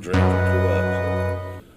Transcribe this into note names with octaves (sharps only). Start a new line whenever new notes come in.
F#2 B4 D#5 F#5